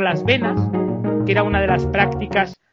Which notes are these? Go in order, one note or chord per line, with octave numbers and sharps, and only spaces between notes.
D#3 F#3
G#2
F#3 D#4 G#4
G#2
F#3 D#4 G#4
A#2
G#3 D#4 A#4
A#2
G#3 D#4 A#4
D#2
C#3 A#3 F#4 A#4
D#2
C#3 A#3 F#4 A#4
D#2
C#3 F#3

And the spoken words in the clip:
las venas, que era una de las prácticas